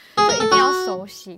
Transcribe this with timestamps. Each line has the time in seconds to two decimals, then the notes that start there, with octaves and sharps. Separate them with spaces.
0.18 G#4
0.29 A#4
0.40 A4
0.52 F#4